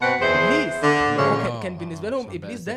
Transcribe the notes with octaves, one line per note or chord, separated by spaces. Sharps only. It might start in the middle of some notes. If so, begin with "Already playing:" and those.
B2 C4 F#4 B4 F#5
E2 E4 G#4 C5
D3
C#3 F3 G#3 A3 C#4